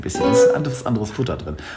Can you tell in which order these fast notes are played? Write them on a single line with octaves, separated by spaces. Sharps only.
G4 G#4 B4 C#4 B3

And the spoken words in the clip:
bisschen, es ist ein anderes, anderes Futter drin.